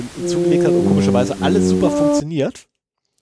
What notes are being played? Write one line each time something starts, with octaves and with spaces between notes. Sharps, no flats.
F3
G2
F#2
D4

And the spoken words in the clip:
zugelegt hat und komischerweise alles super funktioniert,